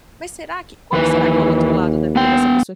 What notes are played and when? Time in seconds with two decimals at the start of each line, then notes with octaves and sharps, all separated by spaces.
0.93 D#2 D#3 E3 B4
2.16 B3 G5